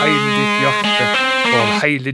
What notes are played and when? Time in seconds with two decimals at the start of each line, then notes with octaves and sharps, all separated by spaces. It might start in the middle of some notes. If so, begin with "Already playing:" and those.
Already playing: G#3
0.84 G#3
1.14 C4
1.44 A#3
1.60 G#3